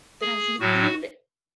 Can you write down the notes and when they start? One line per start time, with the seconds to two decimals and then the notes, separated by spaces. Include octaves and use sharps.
0.21 G#4
0.60 A2 F#3 F#4